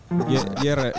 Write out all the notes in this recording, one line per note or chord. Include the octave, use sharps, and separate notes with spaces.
F3
A#2
D#3
G2